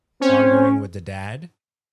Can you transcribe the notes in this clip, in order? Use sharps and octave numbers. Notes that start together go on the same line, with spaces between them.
C4 C#4 C5